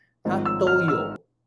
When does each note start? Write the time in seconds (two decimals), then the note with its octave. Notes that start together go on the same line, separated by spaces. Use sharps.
0.25 G#1 G#2 F3
0.45 E6
0.67 F6
0.88 E6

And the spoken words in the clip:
它都有